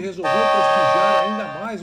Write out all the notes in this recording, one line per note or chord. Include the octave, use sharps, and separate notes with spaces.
C#5 D#5 G5 A5